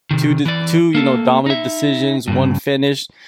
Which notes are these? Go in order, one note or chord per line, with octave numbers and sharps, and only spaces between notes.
C3 D#3
E3 D5
A#3 A4
D#4 E5
G2 C#3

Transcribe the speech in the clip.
Two, two, you know, dominant decisions, one finish.